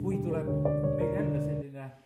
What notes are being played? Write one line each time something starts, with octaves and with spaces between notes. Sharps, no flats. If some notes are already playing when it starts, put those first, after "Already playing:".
Already playing: E1 D2 D3
G3 G4
A#4
D2 C#5
D5
E1 C#5
A#4
D3